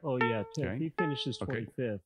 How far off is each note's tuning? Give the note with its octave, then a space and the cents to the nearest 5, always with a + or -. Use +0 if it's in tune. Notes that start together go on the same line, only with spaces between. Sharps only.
A4 +45
A4 -35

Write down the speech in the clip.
oh yeah, Okay. he finishes Okay. 25th.